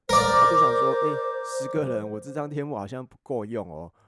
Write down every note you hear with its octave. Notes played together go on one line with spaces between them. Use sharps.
A#4 C5 D5